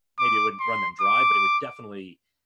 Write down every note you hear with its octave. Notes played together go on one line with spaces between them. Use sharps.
D6
C6
D6